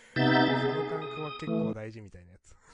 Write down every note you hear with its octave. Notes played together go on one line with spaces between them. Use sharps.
C3 B3 D#4 E5 G6 A6
G#4
D#6
E3 A3